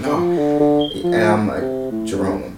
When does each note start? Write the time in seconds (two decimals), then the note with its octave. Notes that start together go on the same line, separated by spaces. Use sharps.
0.06 D3
0.16 F3
0.38 D3
0.60 D3
1.04 F3
1.61 C3
1.91 A2
2.12 G2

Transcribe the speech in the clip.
no. And I'm like, Jerome, I'm